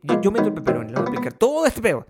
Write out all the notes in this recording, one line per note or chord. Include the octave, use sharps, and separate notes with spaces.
A#2 F3 G#3 B3
G#2 D#3 F#3 B3
F#2 D#3 F#3 C4
A#2 G3 C#4
B3
B3